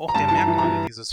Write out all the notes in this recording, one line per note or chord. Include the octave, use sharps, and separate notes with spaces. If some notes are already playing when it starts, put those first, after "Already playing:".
A#5
G2 A5
E3 A5
A#5
E3
A#5
E3